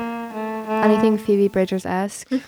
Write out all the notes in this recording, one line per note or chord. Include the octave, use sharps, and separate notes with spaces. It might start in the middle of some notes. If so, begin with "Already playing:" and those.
Already playing: A#3
A3
A3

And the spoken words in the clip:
that. Anything Phoebe Bridgers esque,